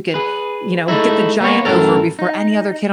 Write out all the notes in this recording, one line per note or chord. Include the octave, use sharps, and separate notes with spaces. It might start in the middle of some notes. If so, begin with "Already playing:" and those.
G#4 B4
G#3 A3 D#4 E4
A#3 B3 C#5
F#2 A2 A4 A#4
D#4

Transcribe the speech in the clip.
could, you know, get the giant over before any other kid